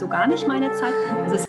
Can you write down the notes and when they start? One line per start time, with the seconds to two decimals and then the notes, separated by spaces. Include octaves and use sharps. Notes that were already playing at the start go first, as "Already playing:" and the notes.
Already playing: C#3 G3 C#4
0.10 F5
0.28 A#4
0.38 A4
0.49 G4
0.59 A4
1.01 C#3 F3 A#3 C#4